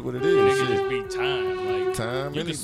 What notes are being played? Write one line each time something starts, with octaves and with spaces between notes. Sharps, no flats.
G4
F#4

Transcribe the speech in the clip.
what it is. and it could Shit. just be time, like Time, you could s-